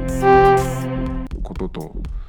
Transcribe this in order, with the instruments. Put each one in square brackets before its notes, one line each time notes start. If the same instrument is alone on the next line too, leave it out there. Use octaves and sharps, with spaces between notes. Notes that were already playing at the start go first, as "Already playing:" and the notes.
Already playing: [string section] C3 F3 C4
[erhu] G4